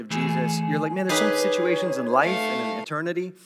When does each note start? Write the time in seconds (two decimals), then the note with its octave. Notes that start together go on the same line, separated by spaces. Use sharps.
0.10 E3 A3 G#4 G#5
1.09 D#4 G4 G#4 B4 C#5
2.22 A3 F5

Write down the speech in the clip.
of Jesus, you're like, man, there's some situations in life and in eternity